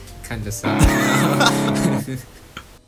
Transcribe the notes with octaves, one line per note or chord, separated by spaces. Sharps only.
C#3 G#3 C#4 D#4 F4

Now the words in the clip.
kinda sucks, you know?